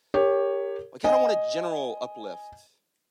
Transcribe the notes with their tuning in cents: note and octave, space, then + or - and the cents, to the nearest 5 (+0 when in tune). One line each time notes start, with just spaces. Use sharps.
G4 +15 A#4 -20 C#5 +0
D#5 +0 G#5 +0